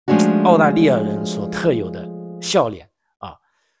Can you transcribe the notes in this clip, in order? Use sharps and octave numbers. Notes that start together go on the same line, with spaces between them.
F3 G#3 A3 C#4 D4 F#4